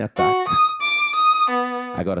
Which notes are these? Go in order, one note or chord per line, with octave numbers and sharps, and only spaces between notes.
F#4
D#6
D6
D#6
B3